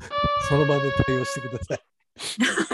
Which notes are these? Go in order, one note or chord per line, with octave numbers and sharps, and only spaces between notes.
D5
C#5